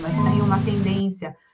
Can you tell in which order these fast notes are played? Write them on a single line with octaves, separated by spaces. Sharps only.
D#3 B3 A3 G#2 B2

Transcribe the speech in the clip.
mas tem uma tendência